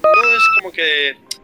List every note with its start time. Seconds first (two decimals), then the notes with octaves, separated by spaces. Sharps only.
0.04 D#5
0.14 D#6
0.23 E6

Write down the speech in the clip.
No es como que